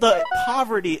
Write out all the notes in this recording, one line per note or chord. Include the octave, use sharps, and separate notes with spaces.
F5
E5
B5
F#5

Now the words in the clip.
the poverty